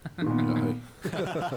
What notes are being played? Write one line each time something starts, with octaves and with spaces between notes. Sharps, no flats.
A#2 D#3 B3